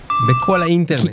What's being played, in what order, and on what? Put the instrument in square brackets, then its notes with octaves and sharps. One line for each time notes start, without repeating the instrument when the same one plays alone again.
[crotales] D6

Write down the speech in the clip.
בכל האינטרנט.